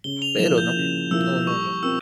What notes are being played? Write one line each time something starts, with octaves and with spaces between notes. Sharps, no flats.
C#3 G7
F7
F3 A#3 E4 A#4 E7
G6
C#3
F3 A#3 E4 A#4 E6
G3 C#6
C4 F4 A#4 E6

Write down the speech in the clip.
pero no, no, no, no. No,